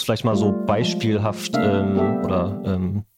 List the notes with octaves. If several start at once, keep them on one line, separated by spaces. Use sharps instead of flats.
G3 A3 F4
F3 G#3
C3 A3 A#3 D4 E5 F5
G3 B3 G4 A4 E5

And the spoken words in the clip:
vielleicht mal so beispielhaft ähm, oder ähm,